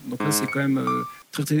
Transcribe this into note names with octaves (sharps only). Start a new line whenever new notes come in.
G#2
C#7
D6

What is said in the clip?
Donc, là, c'est quand même euh, très,